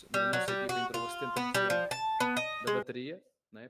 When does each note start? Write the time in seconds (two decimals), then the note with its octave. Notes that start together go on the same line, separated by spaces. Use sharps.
0.14 G3
0.33 F#3
0.48 G3
0.69 F#4
0.94 F4
1.37 B3
1.54 G3
1.70 F3
1.91 A5
2.20 B3
2.37 D#5
2.67 G#3